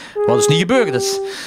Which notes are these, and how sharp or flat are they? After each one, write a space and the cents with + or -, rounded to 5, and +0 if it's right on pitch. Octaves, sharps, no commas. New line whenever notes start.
G#4 +0
G4 -5